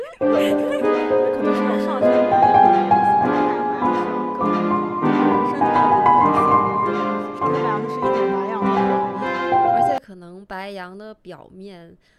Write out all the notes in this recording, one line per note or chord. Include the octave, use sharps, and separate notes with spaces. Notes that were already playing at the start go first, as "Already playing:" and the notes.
G#3 D4 G4 C5
D5
D5
B3 D#4 G#4
C5
G#3 B3 D4
B3 F4 G#4 D#5
G5
G#5
G5
G3 B3 F4 G#4
G#5
F3 B3 D4 F4 G#4 G#5
F3 G#3 B3 D4 F4 B5
F3 G#3 D4 F4 D6
C6
D#3 G#3 B3 D4 G4
B5
D#3 B3 D#4 G#5
B5
G#5
B5
D#3 G3 D4 C6
D6
C6
G#3 D4 F4 C5
D3 F3 B3 C6
G3 C4 G4 C5 B5
G3 C4 G4 B4 B5
G#5
C4 F4 C5
G5
F5
G5